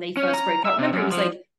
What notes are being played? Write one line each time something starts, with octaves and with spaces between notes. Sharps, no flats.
C#4
A#5
E5
C3
F#2
F3